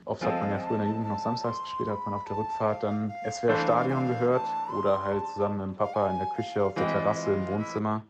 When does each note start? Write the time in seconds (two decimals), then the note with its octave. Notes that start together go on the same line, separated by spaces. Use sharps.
0.21 F3 G#3 C4 F4 A4 F5 G#5
0.62 A5
1.03 A5
1.44 C6
1.84 C6
1.89 B5
2.26 A5
2.66 F5
3.08 F5
3.48 E3 A3 D4 A4 C5 F5
3.89 G#5
3.93 F5
4.31 A5
4.71 C6
5.12 A5
5.82 F5
5.94 G#5
6.35 F5
6.76 E3 G#3 C4 F5
6.86 E5
6.96 D5
7.06 E5
7.17 F4
7.58 E4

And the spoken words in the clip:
Oft hat man ja früher in der Jugend noch samstags gespielt, hat man auf der Rückfahrt dann SWR Stadion gehört oder halt zusammen mit dem Papa in der Küche, auf der Terrasse, im Wohnzimmer.